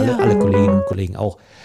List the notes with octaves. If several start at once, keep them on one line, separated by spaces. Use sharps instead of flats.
G4
G3 G#4
G#3 B4
G#3 B4
G3 C#5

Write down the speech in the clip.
alle, alle Kolleginnen und Kollegen auch